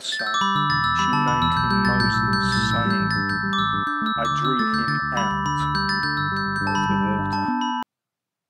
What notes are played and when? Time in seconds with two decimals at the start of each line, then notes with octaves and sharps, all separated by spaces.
0.12 A6
0.19 G6
0.27 E6
0.34 D6
0.41 G3 B5
0.55 D3 E6
0.69 E1 A6
0.84 E2 E6
0.99 G3 B5
1.13 D3 A5
1.28 E1 B5
1.41 E2 E6
1.56 B1 G6
1.71 G3 G6
1.85 B1 A6
2.00 A2 G6
2.14 B1 E6
2.28 G3
2.33 G6
2.43 B1
2.52 A2 A6
2.71 A1 E6
2.85 G3
2.90 G6
3.00 A1
3.11 G2 A6
3.29 A1 G6
3.43 G3
3.53 D6
3.58 A1 E6
3.73 G2
3.87 D4 G6
4.01 A3 E6
4.16 D2
4.25 D6
4.30 D3
4.45 D4 E6
4.59 A3 A6
4.73 D2 G6
4.87 D3 A6
5.02 D2
5.17 G3 B5
5.31 D2 B5
5.45 D3 B5
5.59 D2 E6
5.74 G3 G6
5.89 D2 A6
6.03 D3 G6
6.17 G1 E6
6.32 G3 G6
6.46 G1
6.56 G6
6.61 G2
6.67 A5
6.75 G1 B5
6.89 G3
7.04 G1
7.19 G2
7.33 D4 A5
7.48 B3
7.61 B5